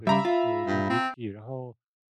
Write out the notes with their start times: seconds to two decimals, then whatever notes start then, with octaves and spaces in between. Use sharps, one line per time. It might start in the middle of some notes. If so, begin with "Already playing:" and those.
0.07 C#3 G3 E5 A#5 B5
0.25 F4
0.67 G2
0.89 C4